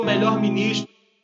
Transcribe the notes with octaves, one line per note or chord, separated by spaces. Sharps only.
C3 F#3 G#3 E4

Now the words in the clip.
o melhor ministro,